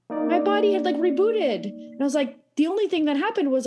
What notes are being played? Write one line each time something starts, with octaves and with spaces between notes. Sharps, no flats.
A#3 D#4 D5